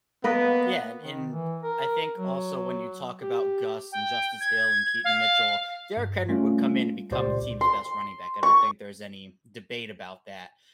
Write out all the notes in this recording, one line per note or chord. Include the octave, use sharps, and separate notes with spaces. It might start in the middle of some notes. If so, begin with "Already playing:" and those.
A#3 B3 B4 D#5
D#3
E3
A#4
F#3
G4
G5
G#6
F5
G2
G3 A3 C#4 F4
C#2 A#2 G4 C5 D5 C6
C6
C#6